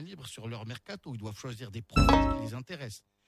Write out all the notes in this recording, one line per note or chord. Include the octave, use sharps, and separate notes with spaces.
G1 C#2 E6
C#4 D#4